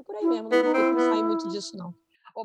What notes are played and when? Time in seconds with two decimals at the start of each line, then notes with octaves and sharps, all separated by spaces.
0.22 E4
0.51 B3 E4
0.62 B3 D#4
0.74 C4 E4
0.95 B3